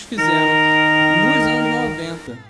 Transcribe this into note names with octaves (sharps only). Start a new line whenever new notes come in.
D#3 A#4